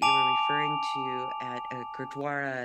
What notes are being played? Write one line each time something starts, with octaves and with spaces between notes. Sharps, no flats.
G#5 A5 D6 D7 F7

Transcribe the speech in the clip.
you were referring to at a Gurdwara,